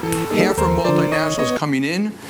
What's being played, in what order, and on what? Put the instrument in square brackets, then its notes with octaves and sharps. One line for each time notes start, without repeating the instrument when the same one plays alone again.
[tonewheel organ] E3 [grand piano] A4
[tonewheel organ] G3 A#3 D#4 G#4 [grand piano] A4
[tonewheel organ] D#2 [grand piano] A#4 C5
[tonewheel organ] D3 F3 [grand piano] C5 D5
[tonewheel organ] D#3 [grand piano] C#5 D#5
[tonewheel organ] B3 [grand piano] C#5 D#5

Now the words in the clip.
Half are multinationals coming in,